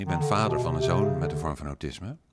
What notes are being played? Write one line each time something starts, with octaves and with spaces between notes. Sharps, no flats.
D#3
D3
C3
B2
C3
C3
C#3
D3
D3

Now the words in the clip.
Ik ben vader van een zoon met een vorm van autisme.